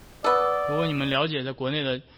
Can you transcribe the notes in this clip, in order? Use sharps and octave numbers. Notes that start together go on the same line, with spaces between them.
B3 A4 D5